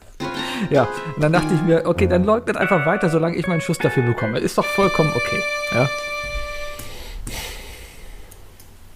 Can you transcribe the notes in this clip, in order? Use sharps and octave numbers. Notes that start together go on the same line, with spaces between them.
C4 F4 B4 C#5
G5 A5 A#5
G#4 B4 C5
E5
D#3 F4 D5 G#5
F2
C#5 D5 E5 F#5
C#5
F#4 A4 G#5 A5
B4 C5
D5 D6